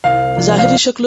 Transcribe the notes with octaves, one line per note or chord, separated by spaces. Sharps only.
C2 F5
C3 F3 A#3 D4
F5